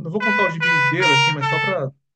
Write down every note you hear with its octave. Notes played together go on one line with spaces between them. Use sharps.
B4
B4
A#4
A4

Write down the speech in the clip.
não vou contar o gibi inteiro assim, mas só para